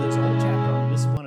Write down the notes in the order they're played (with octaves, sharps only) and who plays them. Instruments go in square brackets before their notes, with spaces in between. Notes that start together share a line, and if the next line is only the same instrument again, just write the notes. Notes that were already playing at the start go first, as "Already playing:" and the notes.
Already playing: [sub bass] B2 [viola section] G#3 C#4 E4
[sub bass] B2